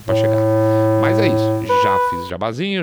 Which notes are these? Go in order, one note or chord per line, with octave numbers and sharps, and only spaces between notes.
A2
B4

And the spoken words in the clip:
para chegar. Mas é isso, já fiz jabazinho,